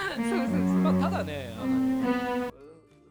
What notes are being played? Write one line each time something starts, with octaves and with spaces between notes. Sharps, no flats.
A#3
F#2
C4
B3